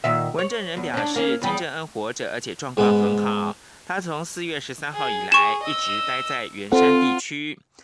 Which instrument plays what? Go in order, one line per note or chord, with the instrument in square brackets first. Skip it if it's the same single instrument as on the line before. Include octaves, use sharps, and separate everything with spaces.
[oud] A#2 D#3 E5
C#5
E2
C#4 D4
A#3 C#4
E2 G3 G#4
[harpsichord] G#2 G#3 B3
[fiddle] G#4
[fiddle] G#4 [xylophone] C#6 E7
[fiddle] D#5 E6
[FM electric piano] C4 A4 F#5 [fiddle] F4